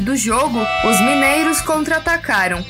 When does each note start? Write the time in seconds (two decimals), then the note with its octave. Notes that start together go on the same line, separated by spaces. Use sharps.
0.55 E5 F#5 D6